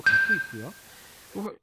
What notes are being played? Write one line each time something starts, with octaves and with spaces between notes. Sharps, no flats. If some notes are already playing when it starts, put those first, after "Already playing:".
G6